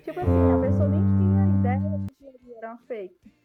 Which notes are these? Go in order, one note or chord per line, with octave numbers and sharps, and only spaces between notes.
F2
G2